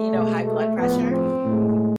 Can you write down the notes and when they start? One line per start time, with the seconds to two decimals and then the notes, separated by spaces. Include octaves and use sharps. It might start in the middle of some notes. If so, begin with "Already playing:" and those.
Already playing: A3
0.11 B2 G#3
0.44 A3
0.78 A2 F3 G#3 B3
1.11 C4
1.45 A2 G#3